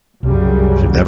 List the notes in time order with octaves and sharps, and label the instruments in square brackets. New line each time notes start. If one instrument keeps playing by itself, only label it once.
[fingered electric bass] C2 [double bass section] F#2 C#3 G3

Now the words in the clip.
Should never